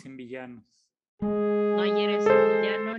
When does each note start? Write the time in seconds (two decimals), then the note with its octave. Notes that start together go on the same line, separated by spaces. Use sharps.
1.22 G#3 G#4
2.26 A4 C5